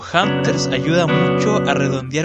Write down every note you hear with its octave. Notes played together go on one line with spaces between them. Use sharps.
C#3 F#3 B3 D4
C#3 F#3 B3 D4